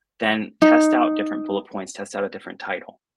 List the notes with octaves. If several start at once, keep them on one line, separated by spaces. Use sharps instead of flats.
D#4